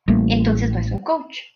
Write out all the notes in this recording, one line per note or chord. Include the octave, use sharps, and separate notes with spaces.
A1 G3 A3 A#3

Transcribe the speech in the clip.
entonces no es un coach,